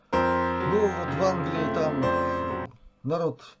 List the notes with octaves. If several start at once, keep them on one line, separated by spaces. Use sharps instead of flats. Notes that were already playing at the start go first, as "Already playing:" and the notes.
F2 A#4 C5
F#3
C#3
A3
F2 C5 D5
F#3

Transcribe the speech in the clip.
Ну, вот в Англии там народ